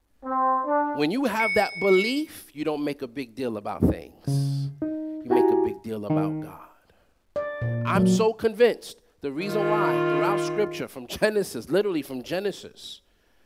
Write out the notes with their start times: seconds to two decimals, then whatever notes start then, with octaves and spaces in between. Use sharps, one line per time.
0.24 C4
0.65 D4
1.40 C#7
4.27 C#3
4.82 D#4
5.30 E4 F#4 G4 G#5 A#5
6.10 D#3
7.36 D5
7.62 A#2
7.95 F#3
9.43 D#3 F4